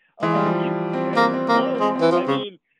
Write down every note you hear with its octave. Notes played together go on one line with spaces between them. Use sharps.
E3 G#3
G3
F3
C4
A#3 C4
C4
A#3
C4
C4
G#3
C4
E3
F3
C4
C#3